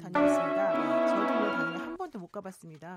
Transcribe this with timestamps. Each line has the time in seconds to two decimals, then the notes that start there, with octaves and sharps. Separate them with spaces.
0.15 C#4 D4 F#4 E5
0.69 B3 C#4 D#4 E4
1.43 F6